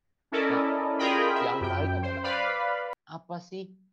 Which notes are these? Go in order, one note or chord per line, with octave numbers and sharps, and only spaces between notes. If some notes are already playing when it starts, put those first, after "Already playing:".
C#4 E4 A4 A#4 D5 D#5
F4 G#4 A#4 D#5 G5 B5
E5
F#2 G5
C5
B4 D5 F5 B5